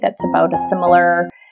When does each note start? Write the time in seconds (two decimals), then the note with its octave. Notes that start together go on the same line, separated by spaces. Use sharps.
0.19 F3 C4 A#5
0.54 G#5
0.86 F3 C4 F5